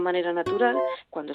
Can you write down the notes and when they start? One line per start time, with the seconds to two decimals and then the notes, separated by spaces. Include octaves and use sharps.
0.46 F#4
0.73 C5 E5 A5 C6